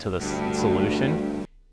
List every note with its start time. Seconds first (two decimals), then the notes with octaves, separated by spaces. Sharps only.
0.21 D2 G2